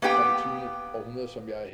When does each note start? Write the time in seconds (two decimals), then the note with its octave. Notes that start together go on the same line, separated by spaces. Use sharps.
0.02 A#3 B3 G4 G5